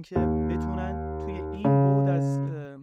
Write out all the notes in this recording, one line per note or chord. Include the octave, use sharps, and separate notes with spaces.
D#2
C#3